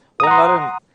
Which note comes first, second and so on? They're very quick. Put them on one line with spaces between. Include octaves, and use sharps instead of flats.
D#6 A#5 F#5 C6